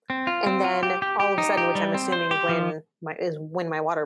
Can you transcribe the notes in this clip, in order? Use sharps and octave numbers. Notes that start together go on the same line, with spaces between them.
C4
F4
C4
F4
G4
G4
G4
D#4
G4
G3
C4
C5
G4
F3